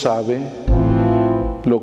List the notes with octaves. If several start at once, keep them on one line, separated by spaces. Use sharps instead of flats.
A1 E3 F3 C4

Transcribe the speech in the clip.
sabe lo